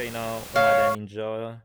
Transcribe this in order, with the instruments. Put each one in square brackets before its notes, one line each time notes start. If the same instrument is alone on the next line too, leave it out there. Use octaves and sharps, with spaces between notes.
[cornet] C#5 [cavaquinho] F5